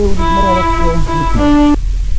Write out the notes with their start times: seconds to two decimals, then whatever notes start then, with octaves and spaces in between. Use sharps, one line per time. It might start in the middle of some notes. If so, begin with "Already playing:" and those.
0.19 E4
1.07 E4
1.37 D4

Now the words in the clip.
jõudis mereväkke mis moel?